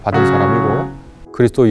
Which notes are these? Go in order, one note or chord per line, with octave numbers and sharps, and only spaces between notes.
C#3 F#3 C#4 F#4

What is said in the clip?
받은 사람이고 그리스도